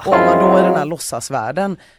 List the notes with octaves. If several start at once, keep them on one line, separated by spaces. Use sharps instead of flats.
F#2 G#3 C4 E4 F4
F#3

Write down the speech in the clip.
Och om man då i den här låtsasvärlden